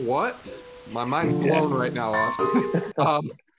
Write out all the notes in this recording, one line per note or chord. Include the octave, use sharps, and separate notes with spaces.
B4
D3 F3
A#5 C6 C#6 A6
G4 G#4 A#4 C6 D#6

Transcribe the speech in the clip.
What? My mind's blown yeah. right now, Austin. um,